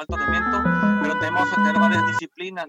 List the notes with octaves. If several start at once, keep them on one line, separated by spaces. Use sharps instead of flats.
D2
G#4
D2
A4
B3
F3 B4
G#3
D4
A2
D4
G#3
G#3
A2